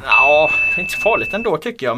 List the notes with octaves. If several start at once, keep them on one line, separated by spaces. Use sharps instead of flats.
E7